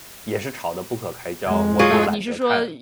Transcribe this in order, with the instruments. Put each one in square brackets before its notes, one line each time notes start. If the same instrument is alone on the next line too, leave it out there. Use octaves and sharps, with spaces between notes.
[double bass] F2 G#3
[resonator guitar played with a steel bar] F#3 F4 G#4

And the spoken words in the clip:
也是吵得不可开交，我就哦懒，得你是说